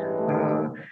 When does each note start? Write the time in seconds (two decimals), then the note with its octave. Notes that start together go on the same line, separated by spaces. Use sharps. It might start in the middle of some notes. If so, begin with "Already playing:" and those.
Already playing: A1 G2 E3 G#3
0.18 A3